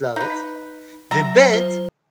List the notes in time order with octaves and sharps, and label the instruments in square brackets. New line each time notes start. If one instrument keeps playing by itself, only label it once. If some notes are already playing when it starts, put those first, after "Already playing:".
[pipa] D#4 B4
[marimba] F#3 [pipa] E5 A#5
[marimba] F4 C5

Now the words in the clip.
laaretz. Vebet,